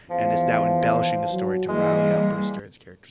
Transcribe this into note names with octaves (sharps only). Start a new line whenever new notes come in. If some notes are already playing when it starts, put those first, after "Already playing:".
E2 F3
F#3
E3 G3 G#3 A#3